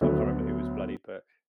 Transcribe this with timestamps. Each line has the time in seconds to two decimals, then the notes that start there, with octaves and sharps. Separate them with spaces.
0.01 D2 D3 F#3 B3